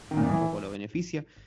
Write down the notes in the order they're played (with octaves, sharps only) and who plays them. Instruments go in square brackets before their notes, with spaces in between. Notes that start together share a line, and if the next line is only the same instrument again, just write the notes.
[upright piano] D#3
A#2
F2
E3